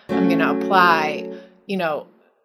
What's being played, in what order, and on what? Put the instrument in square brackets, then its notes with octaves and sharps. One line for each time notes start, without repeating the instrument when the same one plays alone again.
[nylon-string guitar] F#3 A3 C#4 F#4